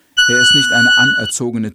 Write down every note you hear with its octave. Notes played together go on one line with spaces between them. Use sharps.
F#6